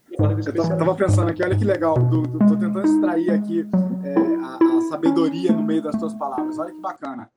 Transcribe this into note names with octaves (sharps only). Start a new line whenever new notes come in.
G#2
E3
G#2
G#2
B2
G#3
D#4
G#3
F#3
E4
E4
C#4
A3
A3
D#4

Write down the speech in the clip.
eu estava pensando aqui, olha que legal, estou tentando extrair aqui é, a, a, sabedoria no meio das tuas palavras. Olha que bacana.